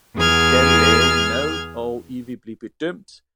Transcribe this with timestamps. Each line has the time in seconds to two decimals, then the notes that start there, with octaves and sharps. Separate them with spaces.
0.16 E2 G#4 F6 G#6